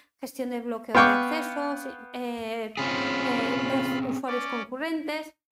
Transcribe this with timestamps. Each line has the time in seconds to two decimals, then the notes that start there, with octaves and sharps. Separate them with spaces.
0.95 B3 F5 G5 C#6 D6
2.77 C4 C#4 F4 G#4 B5
4.27 C#4 D5